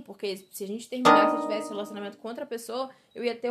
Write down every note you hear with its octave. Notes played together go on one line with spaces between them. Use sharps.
D#3 B3 D4 A#4 D#5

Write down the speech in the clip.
Porque se a gente terminasse, se eu tivesse relacionamento com outra pessoa, eu ia ter